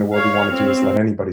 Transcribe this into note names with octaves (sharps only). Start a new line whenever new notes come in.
C#5 F5
C4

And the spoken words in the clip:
the world you want to do is let anybody